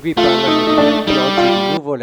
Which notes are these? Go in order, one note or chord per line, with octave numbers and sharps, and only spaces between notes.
A3 F4
D#4
D#4
D4
G3 D#4
F4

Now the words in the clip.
qui parlano di piogge, di nuvole,